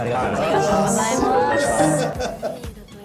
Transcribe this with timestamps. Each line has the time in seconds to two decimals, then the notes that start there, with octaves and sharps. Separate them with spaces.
0.54 G4
0.71 G3
0.87 A#3
0.99 B5
1.11 C4
1.22 G4
1.34 B4
1.52 A#6
1.66 F5
1.79 D#3
1.93 D4